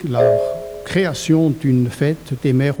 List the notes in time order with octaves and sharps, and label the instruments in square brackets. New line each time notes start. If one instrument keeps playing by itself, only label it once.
[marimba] G#4 C5 D5 E5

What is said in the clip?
la création d'une fête des mères